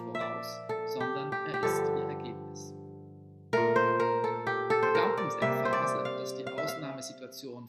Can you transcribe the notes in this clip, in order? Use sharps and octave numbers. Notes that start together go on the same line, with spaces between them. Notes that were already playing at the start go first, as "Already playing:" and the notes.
Already playing: A#2 F3 A#3
E5
D5
A4
G4
G4
G4
G2 D3 F3 A4
A#2 A3 A#4
C5
A#4
A4
G4
A4
C5
A#4
D5
C3 G3 A#3 E5
C5
D5
F5
F5
E5
F5